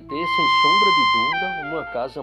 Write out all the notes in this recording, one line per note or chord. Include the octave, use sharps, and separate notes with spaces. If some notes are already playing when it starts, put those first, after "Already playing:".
C6
G5
F5